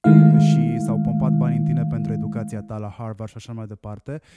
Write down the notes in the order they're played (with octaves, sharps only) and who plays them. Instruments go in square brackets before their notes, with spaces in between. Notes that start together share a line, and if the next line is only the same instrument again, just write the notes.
[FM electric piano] D#3 G#3 A3 E4 F5